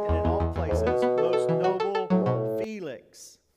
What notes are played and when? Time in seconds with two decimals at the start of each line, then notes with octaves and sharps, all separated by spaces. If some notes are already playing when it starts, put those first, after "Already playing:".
Already playing: G#3
0.09 E2
0.25 E2
0.40 E2
0.56 E2
0.68 E2 G#2
0.78 A2
0.87 B2 B3
1.02 B3
1.18 A4
1.33 A4
1.49 E3
1.64 F#4
1.80 A4
1.95 A4
2.10 A2 F#3
2.22 G#2 B2
2.36 A2